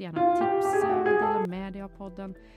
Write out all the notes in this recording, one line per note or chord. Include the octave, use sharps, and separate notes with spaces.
F4
G4
G4
G#4
G4
F#4
G#4
A4